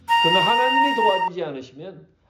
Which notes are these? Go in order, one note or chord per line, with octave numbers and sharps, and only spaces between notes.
A#5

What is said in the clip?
그러나 하나님이 도와주지 않으시면